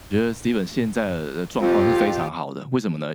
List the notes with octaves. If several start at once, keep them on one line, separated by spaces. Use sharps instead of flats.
F2 F4 G4